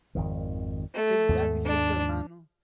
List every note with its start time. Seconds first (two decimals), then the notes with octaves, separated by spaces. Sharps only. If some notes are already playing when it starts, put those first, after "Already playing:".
0.15 G#1 F2 D#3
0.94 A3
1.29 D#2 G#2 B3
1.65 D4